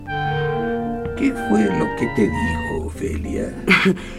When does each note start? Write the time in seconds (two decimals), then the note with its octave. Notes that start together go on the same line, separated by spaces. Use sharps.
0.08 D3 G5
0.30 A#4
0.40 G5
0.51 A#3
0.72 A#2
0.94 A#4
1.15 A#3
1.36 G3 G5
1.58 A#4
1.69 A#5
1.80 C#4
2.01 C#3 B5
2.23 A#3
2.33 A#5
2.44 E3